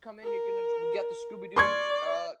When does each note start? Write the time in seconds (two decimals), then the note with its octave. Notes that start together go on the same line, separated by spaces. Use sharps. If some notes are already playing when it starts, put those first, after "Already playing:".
0.23 A#4
1.56 D5 C6 C#6 G#6